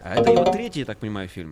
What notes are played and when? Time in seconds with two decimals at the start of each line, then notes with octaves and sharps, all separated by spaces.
0.17 A#2
0.27 A#3
0.37 F3
0.46 F#3